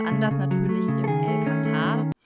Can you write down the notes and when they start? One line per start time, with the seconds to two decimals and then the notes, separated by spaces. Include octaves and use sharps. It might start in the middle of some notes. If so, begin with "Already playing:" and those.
Already playing: A3 A4
0.12 C#3
0.31 C#3
0.51 F#3
0.69 A3
0.88 C#3
1.04 A4
1.08 D#3 G#4
1.28 A3
1.46 D#3 C#4
1.65 A3
1.85 D#3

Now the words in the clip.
anders natürlich im El Cantar,